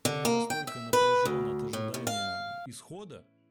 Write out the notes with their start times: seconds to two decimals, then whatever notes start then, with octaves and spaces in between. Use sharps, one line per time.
0.05 D3
0.25 A#3
0.50 G5
0.67 E5
0.93 B4
1.25 D2
1.73 A2
1.94 D#2
2.07 F5